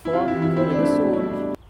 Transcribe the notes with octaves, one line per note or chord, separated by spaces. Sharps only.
E4
C3 F4
E4
E3
E4
C4 E4
D4
A3
E4
B2
E4
G3
D4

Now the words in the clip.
vor. Wer bist du und